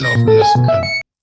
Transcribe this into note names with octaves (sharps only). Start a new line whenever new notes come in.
A#6
A#2
A4
G#5
B2
E5
C#7